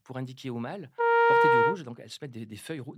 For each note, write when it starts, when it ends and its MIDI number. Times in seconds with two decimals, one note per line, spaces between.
1.00 1.70 70